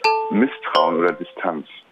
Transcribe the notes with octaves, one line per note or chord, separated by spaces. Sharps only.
A4 A5
C5 C6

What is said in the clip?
Misstrauen oder Distanz.